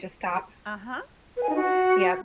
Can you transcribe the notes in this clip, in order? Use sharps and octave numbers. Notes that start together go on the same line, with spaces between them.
B4
G#5
D#4
F#4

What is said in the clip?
just stop? Uh huh. Yeah,